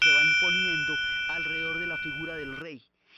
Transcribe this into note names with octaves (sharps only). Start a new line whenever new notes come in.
F#6 D7 E7 G7